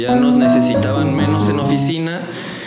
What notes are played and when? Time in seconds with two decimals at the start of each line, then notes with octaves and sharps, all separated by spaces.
0.08 B3 F#5
0.31 B3
0.42 E5
0.53 D#4
0.74 G#2 C#5
0.96 D#3
1.18 G#2
1.40 G#3
1.62 C#3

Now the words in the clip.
Ya nos necesitaban menos en oficina.